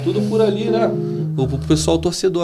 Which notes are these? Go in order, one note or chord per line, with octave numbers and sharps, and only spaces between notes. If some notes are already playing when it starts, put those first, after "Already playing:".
Already playing: C3
G#3
G#4
F4
D#3
D#3
D#2
D#2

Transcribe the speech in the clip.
Tudo por ali, né? O, o pessoal torcedor.